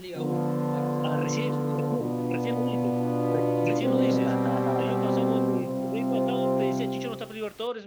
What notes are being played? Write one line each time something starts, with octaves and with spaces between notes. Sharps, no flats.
D3 F3 B3 F4
B2 B3 D4 F4
B2 G3 C4
C3 G3 C4 F4